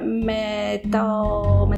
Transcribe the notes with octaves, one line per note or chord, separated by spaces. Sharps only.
E2
G#3
E1 E4
F#1